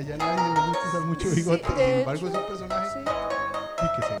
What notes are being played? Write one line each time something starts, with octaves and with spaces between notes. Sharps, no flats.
E3 B3 G#4
A#4
A#4
C#5
E3 G#3 C#4
D#5
E5
E3 G#3 B3 D#5
C#5
D#5
E5
D#5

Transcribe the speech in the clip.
ya a nadie le gusta usar mucho Sí, bigote. de Sin embargo, es hecho, un personaje sí. y que, se,